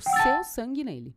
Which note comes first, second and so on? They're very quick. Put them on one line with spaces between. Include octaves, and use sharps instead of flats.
G5 F#5 E6 A6 A5